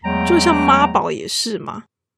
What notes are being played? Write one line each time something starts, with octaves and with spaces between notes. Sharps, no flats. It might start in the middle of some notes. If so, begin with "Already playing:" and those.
E2 F#3 G#3 A3 G5 A#5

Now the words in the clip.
就像妈宝也是嘛。